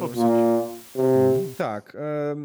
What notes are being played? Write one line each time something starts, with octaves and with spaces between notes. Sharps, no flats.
A#2
C3